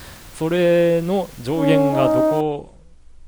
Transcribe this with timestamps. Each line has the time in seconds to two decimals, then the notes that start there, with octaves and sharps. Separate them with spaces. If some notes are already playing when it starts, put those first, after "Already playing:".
1.57 C#4
1.92 D#4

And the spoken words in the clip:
それの上限がどこ